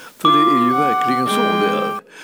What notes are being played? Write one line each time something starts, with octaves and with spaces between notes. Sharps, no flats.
F4 D6
F#5
G#3 G5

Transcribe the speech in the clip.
För det är ju verkligen så det är.